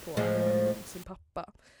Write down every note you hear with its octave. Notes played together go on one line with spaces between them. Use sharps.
A2 F3 G#3